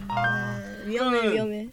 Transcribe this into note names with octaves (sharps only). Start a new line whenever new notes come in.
A#5
F5
G6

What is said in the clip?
아. 네, 위험해 위험해.